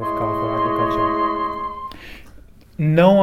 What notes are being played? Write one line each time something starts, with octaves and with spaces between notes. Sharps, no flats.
G#3 A3 E4 C#5 D#5 C6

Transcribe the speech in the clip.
of cow for agriculture no